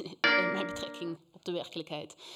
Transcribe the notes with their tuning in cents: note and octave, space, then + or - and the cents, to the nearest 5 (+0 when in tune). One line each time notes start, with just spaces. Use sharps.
A#3 +0 D4 +0 D5 -20